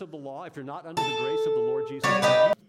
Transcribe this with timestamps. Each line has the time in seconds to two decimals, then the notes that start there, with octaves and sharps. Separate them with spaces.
0.97 A4
2.04 G3 F#4 C#5
2.22 D#4 G4 B4